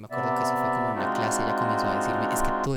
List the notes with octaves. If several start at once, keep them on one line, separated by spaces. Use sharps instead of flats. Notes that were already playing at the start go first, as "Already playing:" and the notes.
C3 B3 D5 E5
G#3 C4 D4 D#4 F4 F#4